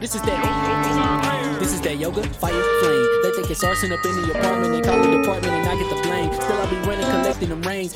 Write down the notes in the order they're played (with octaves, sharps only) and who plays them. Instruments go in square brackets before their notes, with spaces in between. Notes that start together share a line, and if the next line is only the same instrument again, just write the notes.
[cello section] D3 C#4 [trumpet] A3
[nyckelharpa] A#4 D5
[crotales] D#6 A#6 B6
[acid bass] A#3 [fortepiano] D5
[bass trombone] C#4 [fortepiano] A4 [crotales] D#7
[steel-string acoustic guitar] G4 [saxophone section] B4
[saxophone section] C3 B3
G3 E4
[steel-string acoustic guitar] C4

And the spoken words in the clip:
This is that. This is that yoga, fire, flame. They think it's arson up in the apartment. They call it department and I get the blame. Still, I be running, collecting them rains.